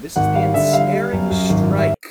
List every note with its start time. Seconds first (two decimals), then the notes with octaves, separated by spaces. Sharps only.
0.16 G#1 F#5
0.35 G3 F5
0.54 D3 E5
0.73 G3 F5
0.92 G3
1.12 F#2
1.30 F#2
1.49 G#1
1.70 G3
1.79 E5